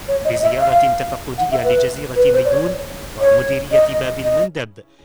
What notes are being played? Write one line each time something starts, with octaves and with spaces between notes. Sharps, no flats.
C#5
D#5
E5
F5
F#5
E5
B4
B4
C5
D5
C#5
C#5
D#5
D#5